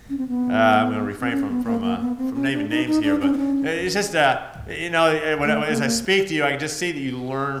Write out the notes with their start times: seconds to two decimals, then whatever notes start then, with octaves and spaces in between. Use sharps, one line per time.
0.09 C#4
0.18 C4
0.28 B3
1.20 C4
1.31 C#4
1.49 B3
1.65 A#3
1.83 A#3
2.01 B3
2.17 C4
2.35 C#4
2.52 D4
2.69 D#4
2.87 D#4
3.03 D4
3.21 C#4
3.33 C4
3.38 C#4
5.45 A3
5.69 A#3
5.83 A#3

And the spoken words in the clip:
uh, I'm going to refrain from from uh, from naming names here, but it's just uh, you know, when, as I speak to you, I just see that you learn